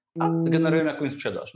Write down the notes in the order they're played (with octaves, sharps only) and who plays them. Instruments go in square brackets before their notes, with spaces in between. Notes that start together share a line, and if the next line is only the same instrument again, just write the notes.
[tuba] E3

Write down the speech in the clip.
a generują jakąś sprzedaż.